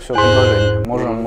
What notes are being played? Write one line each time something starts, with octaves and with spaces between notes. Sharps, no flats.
E2 G#2 C5 F#6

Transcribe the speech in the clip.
всего предложение. Можем